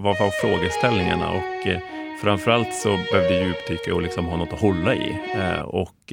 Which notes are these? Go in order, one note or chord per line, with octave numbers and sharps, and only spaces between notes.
D#5
A#4
G#4
F#4
F#4
D#4
D#4
F#4
A#4
C#5
A#4
F#4
D#4
D#4
F#4